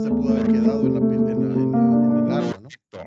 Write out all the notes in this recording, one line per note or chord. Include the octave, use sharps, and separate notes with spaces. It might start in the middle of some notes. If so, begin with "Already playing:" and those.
Already playing: A3
E2
A3
A3
A3
C3
A3
A3
C3
C3
A#3
D4
D4
F3